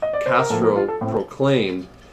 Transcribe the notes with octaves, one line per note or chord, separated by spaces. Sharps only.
D#5
D5
C5
A#4
A2 F3 A#3 A4
A#4
F4
A4
A2 C4